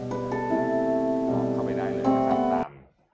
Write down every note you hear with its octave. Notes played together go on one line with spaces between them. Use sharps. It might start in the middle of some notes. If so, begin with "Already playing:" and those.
Already playing: B2 G3
B4
A4
C3 E3 A3 E4
B2 G3
B2 A3 C4
B3